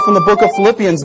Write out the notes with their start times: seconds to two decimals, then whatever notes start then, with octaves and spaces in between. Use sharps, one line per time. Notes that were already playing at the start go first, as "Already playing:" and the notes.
Already playing: D6
0.36 F5
0.52 G5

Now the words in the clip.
from the book of Philippians